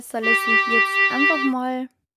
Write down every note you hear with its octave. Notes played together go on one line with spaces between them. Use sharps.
G4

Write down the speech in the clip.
soll es sich jetzt einfach mal